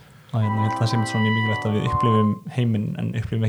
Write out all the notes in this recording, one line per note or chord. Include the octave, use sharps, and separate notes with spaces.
G3 C4 E4 G4 B5
B5
B3 D4 F#4
C6